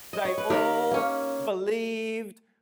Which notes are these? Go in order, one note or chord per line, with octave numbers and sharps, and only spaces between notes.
D#5
C#5
B4
D#3 G4 A#4
A#3 C#4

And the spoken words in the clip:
They all believed